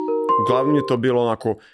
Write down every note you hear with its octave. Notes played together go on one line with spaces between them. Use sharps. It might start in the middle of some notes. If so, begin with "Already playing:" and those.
Already playing: D#4 F#4 A#5
A#4
C5 C6
G4
C5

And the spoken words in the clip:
Uglavnom je to bilo onako,